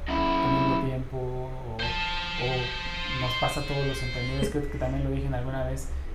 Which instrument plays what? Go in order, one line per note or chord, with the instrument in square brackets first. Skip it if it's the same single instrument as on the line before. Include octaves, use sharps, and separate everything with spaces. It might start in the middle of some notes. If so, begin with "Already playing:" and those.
[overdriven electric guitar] F#2 E4
[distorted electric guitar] C5 A5